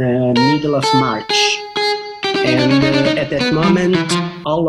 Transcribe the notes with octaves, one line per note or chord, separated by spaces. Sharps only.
A#4
A4
G#4
G#4
G4
G4
D#4
D4
C#4
D#4
D4
D#4
B3
G3
E3
F3